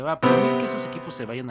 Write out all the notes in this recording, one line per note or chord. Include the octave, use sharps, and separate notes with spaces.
C3 B3 C4